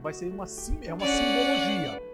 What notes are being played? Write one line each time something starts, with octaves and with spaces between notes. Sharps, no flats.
C#4 D5 F#5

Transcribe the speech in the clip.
vai ser uma, é uma simbologia.